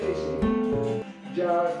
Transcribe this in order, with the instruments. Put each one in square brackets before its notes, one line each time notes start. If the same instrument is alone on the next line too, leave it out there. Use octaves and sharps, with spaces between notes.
[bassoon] D#2
[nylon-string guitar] A3 [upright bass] B3
[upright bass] A#2 [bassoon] C#3